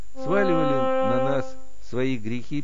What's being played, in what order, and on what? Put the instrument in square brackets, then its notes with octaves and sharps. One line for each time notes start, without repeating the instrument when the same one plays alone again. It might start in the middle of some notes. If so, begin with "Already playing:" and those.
[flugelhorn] C4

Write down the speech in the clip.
сваливали на нас свои грехи